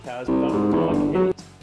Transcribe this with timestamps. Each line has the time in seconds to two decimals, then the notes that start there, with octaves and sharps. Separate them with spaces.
0.28 C2
0.53 G#2
0.73 E2
0.89 G1
1.15 F#3